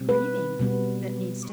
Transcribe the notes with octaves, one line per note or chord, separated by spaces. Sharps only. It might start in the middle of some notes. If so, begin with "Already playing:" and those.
Already playing: B2 G3 C4
B4
B2 G3 B3